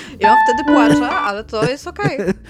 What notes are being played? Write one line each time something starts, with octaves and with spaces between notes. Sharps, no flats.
A5
D4 B4
D6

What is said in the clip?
I on wtedy płacze, ale to jest okej.